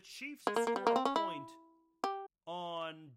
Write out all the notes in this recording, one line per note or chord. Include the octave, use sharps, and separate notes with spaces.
G#3
A#3
A#3
G3
A#3
C4
C#4
E4
G4